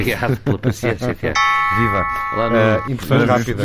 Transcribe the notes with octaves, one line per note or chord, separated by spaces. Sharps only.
G#5 C#6 E6 A6 B6 C#7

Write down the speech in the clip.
Obrigado pela paciência. Que é. Viva. Olá, uh, impressões rápidas.